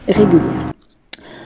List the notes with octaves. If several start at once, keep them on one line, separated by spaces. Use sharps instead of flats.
E1 D#2 D#3 F#3 C4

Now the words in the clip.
régulière.